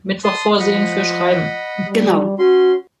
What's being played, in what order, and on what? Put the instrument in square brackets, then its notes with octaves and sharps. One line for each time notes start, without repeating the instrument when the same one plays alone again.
[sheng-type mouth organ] A5 C6 D#6
[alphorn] F3 [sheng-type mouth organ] D#5 F#5 B5
[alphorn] G3
[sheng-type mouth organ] C#4 C6 [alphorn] F#4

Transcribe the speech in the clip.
Mittwoch vorsehen für Schreiben. Genau.